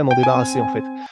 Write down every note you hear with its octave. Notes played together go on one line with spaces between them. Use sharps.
G5
C4 G#5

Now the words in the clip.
à m'en débarrasser en fait.